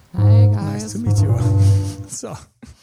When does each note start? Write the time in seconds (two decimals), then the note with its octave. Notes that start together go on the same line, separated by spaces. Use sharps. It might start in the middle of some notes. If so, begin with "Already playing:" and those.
0.18 G#2
1.06 G#2
1.18 G2
1.29 A#2
1.40 G2